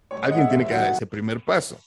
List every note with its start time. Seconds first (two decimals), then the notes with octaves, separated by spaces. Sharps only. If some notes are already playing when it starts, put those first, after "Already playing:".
0.11 A2 C#5
0.24 D#5
0.31 G#3 F#5
0.38 E5
0.51 D#2 E5
0.70 D#3 F#3 A3 F#5